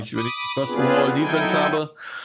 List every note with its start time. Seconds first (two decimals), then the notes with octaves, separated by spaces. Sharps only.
0.15 B5 D6 D#6
0.66 B3 C4 D4 F4 G#4 B4
1.18 F#3 D#4 E4 A4 G5 G#5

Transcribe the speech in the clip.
ich, wenn ich die First Overall Defense habe,